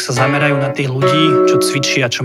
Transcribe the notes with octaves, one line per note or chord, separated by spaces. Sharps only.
D3 C#4
F#3 D#4 E5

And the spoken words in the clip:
sa zamerajú na tých ľudí, čo cvičia, čo